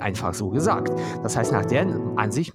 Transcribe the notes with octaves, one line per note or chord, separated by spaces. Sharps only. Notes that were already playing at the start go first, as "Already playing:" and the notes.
Already playing: A2 C#4
B2
B2
F#4
A2 B3 E4
F#4 B4
E3
F#4 B4
B2
F#3
E3 E4 A4
A2
B2
F#3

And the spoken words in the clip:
einfach so gesagt. Das heißt, nach deren Ansicht